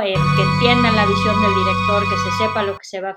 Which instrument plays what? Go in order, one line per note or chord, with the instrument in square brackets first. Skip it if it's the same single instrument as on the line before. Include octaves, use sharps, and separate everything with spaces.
[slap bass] G1 D3 F#3 [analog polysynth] B4 C#6 [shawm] D#6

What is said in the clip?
Eh, que entiendan la visión del director, que se sepa lo que se va a